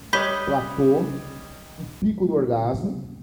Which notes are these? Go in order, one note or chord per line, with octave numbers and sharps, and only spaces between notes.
G3 B4 C#5 D#5 B5 G6 B6 G7